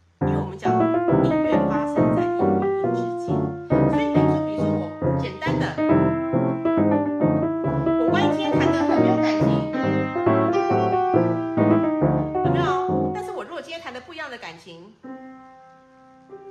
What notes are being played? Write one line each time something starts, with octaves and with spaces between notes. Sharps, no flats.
F2 D3 G3
A#2 F#3 A3 F#4
E4
F4
C#2 C3 D#3 G3 B3 E4
D#4
D#4
D2 D3 F3 G#3 C#4 D4
D4
C2 A#2 F3 A3 D#4
F4
G2 E3 G3 A#3 C#4 F#4
G4
B2 F#3 A#3 F4
F#2 D3 F#3 A3
D2 C#3 E3 G3 B3 D#4
D4
F#2 D3 F#3 D#4
G2 D#3 G#3
F2 C#3 F3
E2 C3 D#3
D#4
F2 C3 D#3 G3 E4
C3 F3 A3 C#4
E4
G#2 E3 G#3 C4 D#4
D4
D4
F#2 D3 F3 A3 D#4
E4
D2 C#3 E3 E4
E4
G#2 D#3 G#3 F4
D4
D#4
D4
F#2 C#3 F#3 B3 D#4
E4
D4
E4
A#2 F#3 A#3 C#4 D#4
D#4
D#2 C#3 E3 G#3
G#2 D#3 G3 C4
F4
A2 F#3 A3 C#4 E4
F4
A2 F#3 A3 C4 F#4
F#4
A#2 F3 A#3 E4
A2 E3 G#3 B3 D#4
E4
D#4
D2 D3 F3 A3
F#4
E2 C#3 F#3 F4
F#4
F#2 D#3 G#3 C4